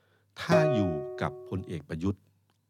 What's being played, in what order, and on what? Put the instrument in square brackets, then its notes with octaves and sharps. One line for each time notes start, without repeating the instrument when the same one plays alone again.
[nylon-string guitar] F#4 D#5